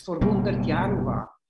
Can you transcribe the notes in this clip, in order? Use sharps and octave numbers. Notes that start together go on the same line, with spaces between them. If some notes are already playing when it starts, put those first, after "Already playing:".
F#1 B2 G3 A#3